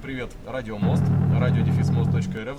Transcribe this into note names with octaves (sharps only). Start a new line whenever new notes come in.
G2 C#3 F3 F#3